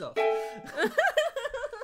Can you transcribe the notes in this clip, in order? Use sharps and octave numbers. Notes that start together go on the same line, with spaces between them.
A4 E5 G5 G#5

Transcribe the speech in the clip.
off.